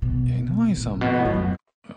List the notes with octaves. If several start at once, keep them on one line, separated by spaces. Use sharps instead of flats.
B2
A2
B2
A2
F#2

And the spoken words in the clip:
え。NY さんもい、